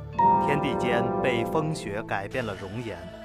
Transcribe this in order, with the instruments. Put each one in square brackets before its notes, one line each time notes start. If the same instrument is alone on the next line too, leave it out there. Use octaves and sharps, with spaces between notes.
[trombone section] B1 F3 G3 [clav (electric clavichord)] A#5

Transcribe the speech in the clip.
天地间被风雪改变了容颜，